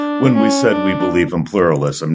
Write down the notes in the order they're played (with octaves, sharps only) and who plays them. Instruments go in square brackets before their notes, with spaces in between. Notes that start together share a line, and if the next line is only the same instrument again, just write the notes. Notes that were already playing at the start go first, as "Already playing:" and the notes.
Already playing: [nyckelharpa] D4
C#4
D4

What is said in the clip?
when we said we believe in pluralism.